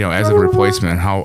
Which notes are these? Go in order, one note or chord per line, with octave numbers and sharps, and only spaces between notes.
D#4
G#4
F#4
F#4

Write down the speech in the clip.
know as a replacement how